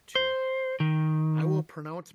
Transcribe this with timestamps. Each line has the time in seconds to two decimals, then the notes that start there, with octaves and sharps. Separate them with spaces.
0.15 C5
0.80 D#3